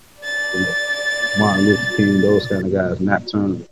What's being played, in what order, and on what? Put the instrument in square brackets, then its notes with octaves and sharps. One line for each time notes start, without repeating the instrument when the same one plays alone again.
[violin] D5 A6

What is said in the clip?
you know, Martin Luther King, those kind of guys, Nat Turner,